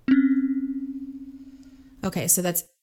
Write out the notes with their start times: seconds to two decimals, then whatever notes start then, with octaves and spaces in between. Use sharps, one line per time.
0.08 C4 C#4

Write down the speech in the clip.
Okay, so that's